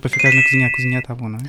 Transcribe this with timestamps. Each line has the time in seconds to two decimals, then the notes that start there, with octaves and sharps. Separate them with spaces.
0.13 C7
0.19 D#7
0.26 B6
0.32 E7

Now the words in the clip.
para ficar na cozinha a cozinhar, está bom, não é?